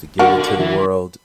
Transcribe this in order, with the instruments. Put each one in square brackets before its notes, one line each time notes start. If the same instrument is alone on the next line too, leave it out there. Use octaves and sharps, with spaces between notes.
[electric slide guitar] D3 D4 [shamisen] F#4 A#4
[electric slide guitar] D3 D4
E3 E4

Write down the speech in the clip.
to give it to the world.